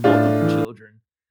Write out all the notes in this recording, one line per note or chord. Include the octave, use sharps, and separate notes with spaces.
A2 D4 F4
E3